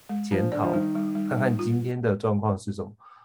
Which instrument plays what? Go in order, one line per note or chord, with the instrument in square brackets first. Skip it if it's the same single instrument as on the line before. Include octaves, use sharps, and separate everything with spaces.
[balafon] G#3
[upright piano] F3 [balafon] D4
[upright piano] D3 [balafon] D5
[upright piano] F3
[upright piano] D#3 [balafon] G3
[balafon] G3
G3
G3
F4